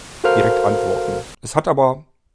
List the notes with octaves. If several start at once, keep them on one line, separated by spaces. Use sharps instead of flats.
F#4 A4 A#4 C5 F5 F6